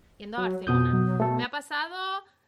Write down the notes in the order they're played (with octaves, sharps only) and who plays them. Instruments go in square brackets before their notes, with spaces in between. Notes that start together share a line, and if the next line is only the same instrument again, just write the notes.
[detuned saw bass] F#3
[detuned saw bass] F2 [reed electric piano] B2 D#6 G6
[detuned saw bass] F#3
[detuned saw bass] B2 [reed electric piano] A3 A4